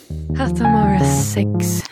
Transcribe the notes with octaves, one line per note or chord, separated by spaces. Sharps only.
D#2
D#2
F3
C#3 G#5
D#2
C#3
G#2
G#2
F3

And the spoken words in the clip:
Hatta mara sex.